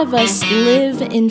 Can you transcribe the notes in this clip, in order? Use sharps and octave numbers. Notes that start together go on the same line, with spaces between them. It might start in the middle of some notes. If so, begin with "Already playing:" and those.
Already playing: F#2 D#3
G3
F#3
D#3 G3 A#3